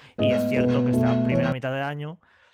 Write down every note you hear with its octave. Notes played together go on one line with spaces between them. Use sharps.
A2 G#3 B3 D#5
B2 G#3 B3 B4
B2 A3
E3 B3 C#5